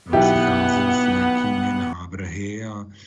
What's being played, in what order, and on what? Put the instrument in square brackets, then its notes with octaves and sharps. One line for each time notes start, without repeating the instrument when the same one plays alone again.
[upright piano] B1 E4 G4 [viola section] B3 F#5